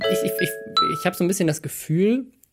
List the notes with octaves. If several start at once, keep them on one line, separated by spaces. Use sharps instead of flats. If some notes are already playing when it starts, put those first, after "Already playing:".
A4 C#5 E5
G#6
E6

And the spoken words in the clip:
habt. Ich, ich, ich, ich habe so ein bisschen das Gefühl,